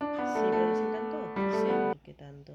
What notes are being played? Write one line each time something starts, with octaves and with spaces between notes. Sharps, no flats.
D4
B3
A3
A3
G3
A3
B3